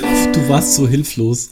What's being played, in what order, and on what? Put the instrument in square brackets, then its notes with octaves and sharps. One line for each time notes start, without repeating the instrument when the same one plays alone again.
[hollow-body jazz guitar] B3 D4